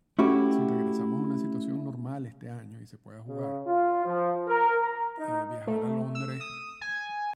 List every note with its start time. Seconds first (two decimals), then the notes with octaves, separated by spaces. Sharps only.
0.19 A3 C#4 E4 F#4 G4
3.28 C#3
3.67 F4
4.05 F3
4.48 A#4
4.84 A#5
5.18 D#4
5.67 A3
6.15 E6
6.40 D#6
6.81 G#5